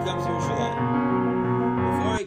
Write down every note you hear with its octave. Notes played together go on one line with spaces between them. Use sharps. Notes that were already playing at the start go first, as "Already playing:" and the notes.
Already playing: F#2 C#3 A#3 F4
F3
A#3
C#3
A#3
B2
C#4
F#3
A#3
B2
A#3
F#2
C#4